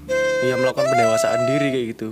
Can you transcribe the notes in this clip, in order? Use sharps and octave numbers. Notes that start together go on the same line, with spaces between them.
C5
D5
E5
F5
E5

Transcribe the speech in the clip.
ya melakukan pendewasaan diri kayak gitu.